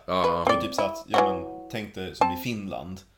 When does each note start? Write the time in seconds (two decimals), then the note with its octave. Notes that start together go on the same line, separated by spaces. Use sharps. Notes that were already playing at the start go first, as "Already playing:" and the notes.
0.24 B4
0.47 C4 D5
0.78 E4
1.14 E3 F#3 F#4
2.21 C4 A5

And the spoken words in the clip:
Ja, Det var typ så att, ja men Tänk dig som i Finland